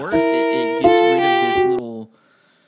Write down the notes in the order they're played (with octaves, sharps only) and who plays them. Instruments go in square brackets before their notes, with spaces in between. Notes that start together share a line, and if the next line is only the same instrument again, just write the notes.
[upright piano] E4 [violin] A#4
[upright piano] F4 [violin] A4
[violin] G4
[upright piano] F#4